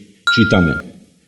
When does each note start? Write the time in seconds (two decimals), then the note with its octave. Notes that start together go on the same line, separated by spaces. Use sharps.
0.27 F6